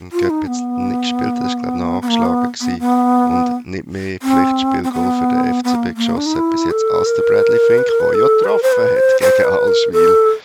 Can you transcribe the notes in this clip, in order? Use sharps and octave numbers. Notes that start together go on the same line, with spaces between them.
F4
D#4
B3
B3
A#3
B3
B3
B3
C4
C4
B3
B3
A#3
A#3
D4
D#4
E4
A4
A#4
B4
A#4
B4
A4
B4
A#4
C5
B4
C5
C5
B4
A#4
A4